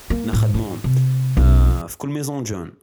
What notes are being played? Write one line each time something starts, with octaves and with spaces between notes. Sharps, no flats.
A#3
A2
G#2
C3
B1